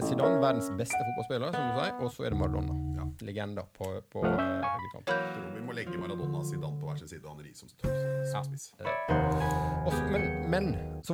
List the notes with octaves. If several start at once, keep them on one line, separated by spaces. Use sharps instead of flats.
A1
C#4 A#4 C#5 E5
F#5 D7
B3
D#2 C#3 D#4 F#5
C2 F3 A3 F#5 F6
C#4 E5 G6
F5 G#5 C#6
B5
E3 F#3 A#3 C#5 B5 G6
F3
D3
C#3 C5
C#5 D5 E5 B5 C#6
F1 D#2 A#3 C5 F#5
G#5 B5
G#3 B3 G4 G#4
F#3 G5 C#7
D#7